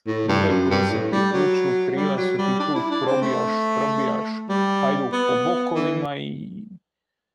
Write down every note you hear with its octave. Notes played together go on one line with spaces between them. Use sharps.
A2
G2
F#2
G2
A2
G3
F#3
G3
F#3
G3
D4
E4
D4
C4
A3
G3
B3
E3